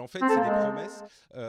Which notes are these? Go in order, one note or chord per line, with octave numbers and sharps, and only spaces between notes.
C4
A4
A#3
G#3